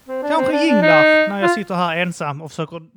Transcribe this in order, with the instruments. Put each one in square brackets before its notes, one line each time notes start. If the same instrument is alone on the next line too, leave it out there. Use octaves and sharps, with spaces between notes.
[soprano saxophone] C4
D4
C4
D4
D4
D#4
F4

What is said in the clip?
Kanske jinglar när jag sitter här ensam och försöker